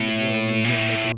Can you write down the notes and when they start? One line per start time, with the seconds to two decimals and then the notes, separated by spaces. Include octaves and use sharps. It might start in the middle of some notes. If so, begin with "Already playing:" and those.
Already playing: A2
0.65 A#2
0.70 A2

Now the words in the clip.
våra olivlundar uppe på